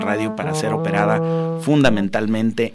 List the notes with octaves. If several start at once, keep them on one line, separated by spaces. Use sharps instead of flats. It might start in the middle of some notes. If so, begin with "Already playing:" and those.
Already playing: A3
D3
D#3
D#3
E3
F3
F#3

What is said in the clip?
radio para ser operada fundamentalmente